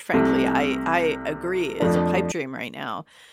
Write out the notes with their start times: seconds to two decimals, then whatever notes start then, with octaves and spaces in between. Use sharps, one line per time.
0.14 C2 C3 A3
1.80 F2 F3 A3 D4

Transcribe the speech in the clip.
frankly I, I agree is a pipe dream right now,